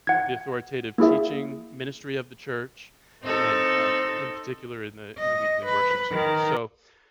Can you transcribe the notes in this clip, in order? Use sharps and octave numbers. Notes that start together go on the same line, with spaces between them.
F#5 G#6
A#3 E4 G#4 E5
C4 D#4 A4
D#5
B4
D#3